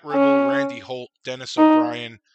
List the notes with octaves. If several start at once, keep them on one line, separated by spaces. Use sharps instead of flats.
C#4
D#4